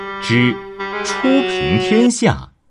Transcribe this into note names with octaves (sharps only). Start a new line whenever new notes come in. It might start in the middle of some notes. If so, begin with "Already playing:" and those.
Already playing: G3
G3
G#3
G3
F#3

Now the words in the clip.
之初平天下